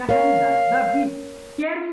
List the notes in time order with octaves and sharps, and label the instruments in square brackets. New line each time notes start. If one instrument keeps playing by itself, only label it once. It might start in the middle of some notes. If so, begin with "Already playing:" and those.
[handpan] A#4 C#5 [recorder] F5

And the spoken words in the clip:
a realidade. Davi, quero